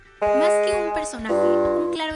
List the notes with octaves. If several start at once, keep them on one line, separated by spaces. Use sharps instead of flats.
G#3
G2 F4